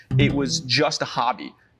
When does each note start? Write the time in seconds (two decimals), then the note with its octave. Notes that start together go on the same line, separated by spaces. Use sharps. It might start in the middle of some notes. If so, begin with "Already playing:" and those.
0.11 C3
0.20 G#3
0.30 E3